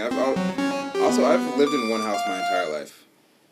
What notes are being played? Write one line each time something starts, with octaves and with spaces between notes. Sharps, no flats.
C4
F#3
C#4
G4
B3
D6
F5
F5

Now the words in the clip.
I've al- also I've lived in one house my entire life.